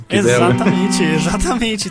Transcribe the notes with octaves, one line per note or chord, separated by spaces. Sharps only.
F#3 B3 G4